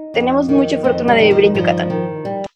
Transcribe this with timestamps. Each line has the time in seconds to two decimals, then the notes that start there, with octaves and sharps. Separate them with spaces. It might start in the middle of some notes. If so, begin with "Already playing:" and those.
Already playing: D#4
0.14 F2
0.49 D#3
0.84 F2 C4
1.08 G3
1.19 D#3
1.31 F3
1.54 G2 F3
1.90 D#3
2.25 G3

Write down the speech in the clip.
Tenemos mucha fortuna de vivir en Yucatán.